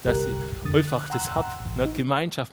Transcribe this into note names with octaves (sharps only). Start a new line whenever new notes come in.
G1 C2 G4 A#4 F#6
F2 D3 D#6 A6
F#6
F#5 G5 A#5 C6 E6 F#6
A1
D#4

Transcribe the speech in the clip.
dass ich einfach das habe, ne? Gemeinschaft